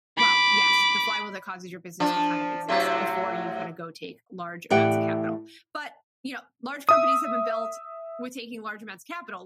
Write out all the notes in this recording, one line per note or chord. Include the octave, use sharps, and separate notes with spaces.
B5 D6
F3 D4
A2 C3 F#3
A2 E3 G4 D5 F#5 G5
E5 D#6